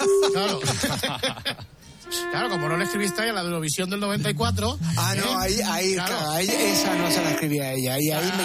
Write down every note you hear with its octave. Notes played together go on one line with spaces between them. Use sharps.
G4
F4
D3
F#2
F2
E3
A#2
B3
A#1
G#3
D4 E4